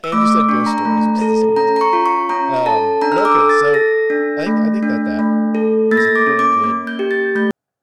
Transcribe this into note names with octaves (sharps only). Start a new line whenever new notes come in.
E6
A3 D6
D6
D4 C#6
A#5
A3
A4
C#4 A#5
A#5
C#6
F4
C#6
C#4 A#5
A4 A5
D4 A#5
F6
E6
D6
A4
A6
A4 A#6
D4
A3
D4
A3
A4
A#3 A6
A#6
A6
D6
C#4
D6
A#3
G6
G4
A6
A3 G6